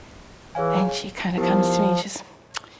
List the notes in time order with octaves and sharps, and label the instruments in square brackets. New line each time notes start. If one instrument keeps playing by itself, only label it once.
[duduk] E3 [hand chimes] G#4 C#5 F5 G#5
[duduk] F3 [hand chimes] B3 E4 G4 A#4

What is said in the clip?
And she kind of comes to me and says,